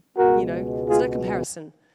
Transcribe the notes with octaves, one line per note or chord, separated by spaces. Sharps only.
C#2 B2 G#3 B3 F#4 A#4
F4 G#4